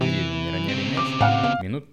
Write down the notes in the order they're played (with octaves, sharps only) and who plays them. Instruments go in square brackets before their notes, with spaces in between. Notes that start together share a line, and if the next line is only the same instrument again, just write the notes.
[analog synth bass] C3 [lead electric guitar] E3
[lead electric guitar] C#3 C4
[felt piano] D6
[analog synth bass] A2 [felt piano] F5 F#5 F6
[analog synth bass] B2 [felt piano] F5